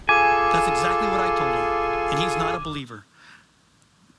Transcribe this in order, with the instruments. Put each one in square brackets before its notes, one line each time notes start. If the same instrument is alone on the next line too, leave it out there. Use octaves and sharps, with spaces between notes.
[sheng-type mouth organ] F4 G#4 A4 [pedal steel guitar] G#5 [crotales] D6